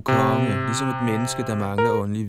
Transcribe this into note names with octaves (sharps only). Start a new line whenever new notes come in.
C3
A#4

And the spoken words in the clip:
konge, ligesom et menneske, der mangler åndelig